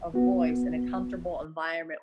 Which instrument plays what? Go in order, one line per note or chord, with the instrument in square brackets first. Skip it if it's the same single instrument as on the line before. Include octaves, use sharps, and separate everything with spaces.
[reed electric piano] B3 F#4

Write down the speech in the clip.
a voice in a comfortable environment